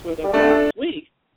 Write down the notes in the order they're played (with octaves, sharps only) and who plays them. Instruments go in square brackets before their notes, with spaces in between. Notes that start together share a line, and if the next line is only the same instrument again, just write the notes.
[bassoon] G3
[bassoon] A3 [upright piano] D4
[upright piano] A4